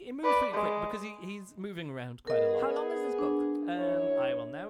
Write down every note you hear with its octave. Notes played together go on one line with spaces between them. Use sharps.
B4 D5
G#3
B3 G#4 A#4 D#5
D4
F#2 E4 C#5